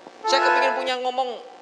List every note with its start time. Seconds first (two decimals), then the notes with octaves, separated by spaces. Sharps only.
0.24 A4
0.28 F4
0.32 G#5
0.37 E5
0.41 B4